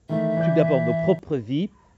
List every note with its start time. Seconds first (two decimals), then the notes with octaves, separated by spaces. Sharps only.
0.09 D#3 E3 A3 E5
0.37 E3 D5 G6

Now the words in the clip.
tout d'abord nos propres vies.